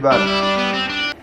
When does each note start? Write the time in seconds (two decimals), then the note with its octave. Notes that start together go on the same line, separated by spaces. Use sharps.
0.12 G3 D4
0.27 E4
0.43 D4
0.58 B3
0.74 C4
0.89 D4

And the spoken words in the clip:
baana